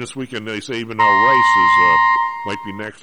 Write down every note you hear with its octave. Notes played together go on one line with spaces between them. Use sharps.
A#5 C6